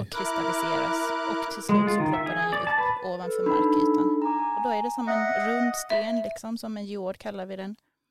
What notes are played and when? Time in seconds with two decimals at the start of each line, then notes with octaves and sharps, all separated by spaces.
0.13 E4 A#4 D6 F#6
1.69 G#3
1.87 F4
2.00 D#3
2.14 E5
2.26 G#4
2.53 D5
2.67 A5
2.78 B4
3.23 A4 B4
3.46 D4 D#4 B5
4.22 G#5 A#5 D6
5.07 D#5 E5 F#5
5.90 E5